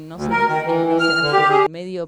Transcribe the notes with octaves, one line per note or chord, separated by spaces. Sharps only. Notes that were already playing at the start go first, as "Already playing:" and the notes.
D2
A#4
D#3
E3
E3
F6
D3
G4
G#4